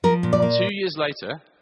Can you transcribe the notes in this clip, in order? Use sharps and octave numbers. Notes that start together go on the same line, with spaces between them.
F3 A#4
A#2
D5
A#3